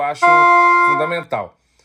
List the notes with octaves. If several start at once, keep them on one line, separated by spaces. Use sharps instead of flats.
F4 F5